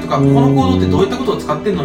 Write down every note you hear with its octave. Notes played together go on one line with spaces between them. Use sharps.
C#3
F#2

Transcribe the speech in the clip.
とかここのコードってどういったことを使ってんの？